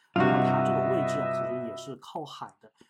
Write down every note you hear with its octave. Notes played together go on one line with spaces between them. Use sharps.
G2 C3 B3 F4 F#4 D#5 E5